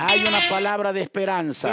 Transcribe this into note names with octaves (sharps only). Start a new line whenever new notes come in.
F#4
E4
F4